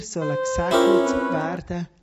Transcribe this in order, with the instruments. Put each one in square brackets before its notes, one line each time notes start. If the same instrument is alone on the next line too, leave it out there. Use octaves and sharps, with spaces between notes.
[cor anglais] C5
[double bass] C#4 [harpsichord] E4 G4 A#4 [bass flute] F4
[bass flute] C4 [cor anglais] B4